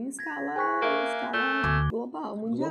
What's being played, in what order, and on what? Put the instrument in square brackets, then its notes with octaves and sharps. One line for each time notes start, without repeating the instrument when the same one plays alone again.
[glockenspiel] G#6 A#6 B6
[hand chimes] G#4 C5 C#6 [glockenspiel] G#5 F#6 B6
[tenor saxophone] A#3 [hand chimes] A#4 E5 [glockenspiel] G#6
[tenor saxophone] A3 [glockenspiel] G7
[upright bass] D2 [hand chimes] G#5 D6 G#6